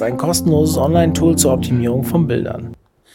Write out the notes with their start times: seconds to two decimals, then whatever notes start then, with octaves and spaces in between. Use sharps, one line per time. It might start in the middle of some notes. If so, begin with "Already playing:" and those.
Already playing: C4
0.10 C4
0.31 F2
0.53 F2
0.73 C4
0.94 F2
1.16 D3
1.37 F3
1.58 A#2
1.79 A#2
2.00 C4
2.22 F3
2.42 A#2